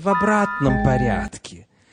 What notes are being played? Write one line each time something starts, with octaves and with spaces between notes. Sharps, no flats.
B5 D#6 F6 A6
A1 G#3 G5 A6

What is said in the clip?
в обратном порядке–